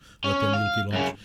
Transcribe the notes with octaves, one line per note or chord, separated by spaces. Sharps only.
C#4
F5
F#2 C#3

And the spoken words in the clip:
ou até 1000 km.